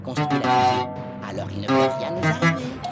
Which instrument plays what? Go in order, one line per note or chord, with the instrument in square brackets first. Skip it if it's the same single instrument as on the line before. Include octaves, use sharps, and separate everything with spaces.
[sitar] D3
C#3
B2
C3
D#3
E3